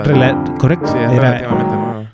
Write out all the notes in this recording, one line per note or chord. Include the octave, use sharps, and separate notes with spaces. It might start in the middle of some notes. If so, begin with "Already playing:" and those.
F2 D3 G3 C4
D3 G3 A#3 D#4
G#2 D#3 F#3 A#3